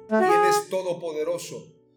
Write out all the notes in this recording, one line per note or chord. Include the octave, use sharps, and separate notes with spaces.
A3
F#4
G#4